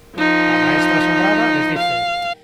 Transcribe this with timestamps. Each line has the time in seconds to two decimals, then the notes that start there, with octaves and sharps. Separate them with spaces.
0.17 F3 D#4
1.78 F5